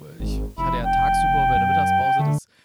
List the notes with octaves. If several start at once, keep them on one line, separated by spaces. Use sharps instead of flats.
G#1
F1 E4
G5
F#2
D3 A3